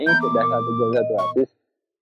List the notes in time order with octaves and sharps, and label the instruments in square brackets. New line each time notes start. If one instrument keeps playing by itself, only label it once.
[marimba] E3 A#3 B3 [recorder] G6
[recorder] D6
[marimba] A#2
D#5
[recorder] C#6